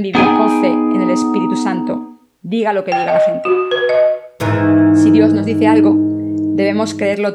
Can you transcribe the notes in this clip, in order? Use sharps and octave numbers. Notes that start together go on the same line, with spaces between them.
B3 D#4 G#4 G5 G#5
G5
D#5
F#4
B4
D#5
G#2 D#3 E3